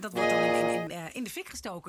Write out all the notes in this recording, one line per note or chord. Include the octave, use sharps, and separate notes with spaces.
A#2 G#4 D#5